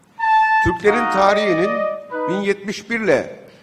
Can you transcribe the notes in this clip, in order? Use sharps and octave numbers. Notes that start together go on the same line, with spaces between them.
A5
D#4 F#4 D#5 F5 A#5
D5 D#5
D#4 B4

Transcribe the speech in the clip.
Türklerin tarihinin 1071 ile